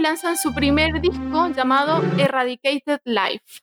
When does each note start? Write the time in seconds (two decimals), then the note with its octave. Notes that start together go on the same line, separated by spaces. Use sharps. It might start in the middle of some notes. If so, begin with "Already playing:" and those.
0.10 G5
0.44 D#2
1.04 C4
1.81 D3 F3 F#3 F#4 G4 A4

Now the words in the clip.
lanzan su primer disco llamado Eradicated Life.